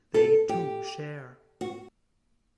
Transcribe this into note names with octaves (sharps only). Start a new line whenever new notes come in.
A4
G4
F#4